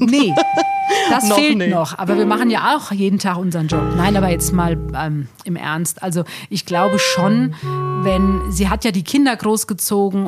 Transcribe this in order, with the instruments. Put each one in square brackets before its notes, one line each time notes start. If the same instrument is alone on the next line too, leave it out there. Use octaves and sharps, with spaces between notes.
[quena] G5
[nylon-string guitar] A#3 C#4 F4 G4 A#4 C5
[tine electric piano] B1 D#3 G#4 E6
[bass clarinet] C5
[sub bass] D#3
[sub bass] C#3 [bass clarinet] F#4
[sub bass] C2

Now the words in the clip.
Nee. Das noch fehlt nicht. noch, aber wir machen ja auch jeden Tag unseren Job. Nein, aber jetzt mal ähm, im Ernst. Also ich glaube schon, wenn sie hat ja die Kinder großgezogen mhm.